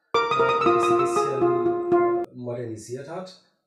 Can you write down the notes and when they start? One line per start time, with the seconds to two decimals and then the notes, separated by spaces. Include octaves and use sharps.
0.14 A#4 D6
0.31 D#6
0.40 A#4
0.49 D#6
0.61 E6
0.66 F4 D#6
0.83 D#6
0.91 F4
0.99 E6
1.16 G#4 D#6
1.42 F4
1.66 F4
1.92 F4